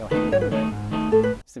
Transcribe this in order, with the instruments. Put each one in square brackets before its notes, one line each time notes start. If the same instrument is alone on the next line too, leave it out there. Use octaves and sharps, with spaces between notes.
[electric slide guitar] D#3 A3 D#4 [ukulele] B4
[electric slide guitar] G#2 [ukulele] C#5
[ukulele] B4
[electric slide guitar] D#3 A3 D#4 [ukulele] C#5
[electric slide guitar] G#2
D#3 A3 D#4
[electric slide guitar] A2 [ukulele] A4
[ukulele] B4